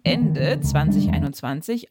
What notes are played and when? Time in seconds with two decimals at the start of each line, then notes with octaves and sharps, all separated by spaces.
0.06 E3 B3
0.22 D#3
0.39 D3
0.64 C#2
0.87 G3 G#3 D4
1.07 E2